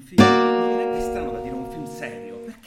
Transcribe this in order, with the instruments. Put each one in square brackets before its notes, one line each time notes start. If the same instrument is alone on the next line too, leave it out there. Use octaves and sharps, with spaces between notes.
[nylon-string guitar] A#3 F#4 D5